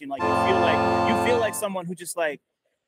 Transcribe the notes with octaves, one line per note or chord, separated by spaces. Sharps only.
F2 A2 F4 A5